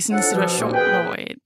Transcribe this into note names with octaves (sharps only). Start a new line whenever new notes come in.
F2 A2 D4 A4 F#5
B2 F3
C2 A#2 A#3
G#4 B4 G5